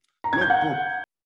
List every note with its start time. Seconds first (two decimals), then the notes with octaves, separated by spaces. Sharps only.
0.24 A#5
0.33 G#6
0.41 G6
0.50 F#5